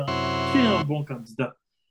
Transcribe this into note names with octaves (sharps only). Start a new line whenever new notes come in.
F#2 C3 E4 C#5 F#5 C6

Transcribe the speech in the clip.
tu es un bon candidat.